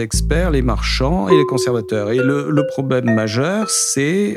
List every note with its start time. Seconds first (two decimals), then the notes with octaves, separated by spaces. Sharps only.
0.14 A1
1.30 F#4
2.18 B4
2.57 C5
3.08 E5
3.62 A#4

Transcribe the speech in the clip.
experts, les marchands et les conservateurs. Et le, problème majeur, c'est